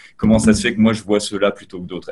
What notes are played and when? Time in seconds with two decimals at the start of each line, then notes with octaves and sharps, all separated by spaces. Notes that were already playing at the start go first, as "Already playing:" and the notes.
0.23 F#3
0.33 C#4
0.43 A3
0.54 G3